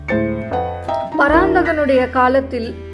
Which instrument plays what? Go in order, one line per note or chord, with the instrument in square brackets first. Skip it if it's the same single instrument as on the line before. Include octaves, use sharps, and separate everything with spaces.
[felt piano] A2 G#3 C5 A6 C#7
F2 F3 B4 F#5
D#5 E5 G5 A#5
D#4 A#5
E3 D4 E4 A#4
F#6 A#6 B6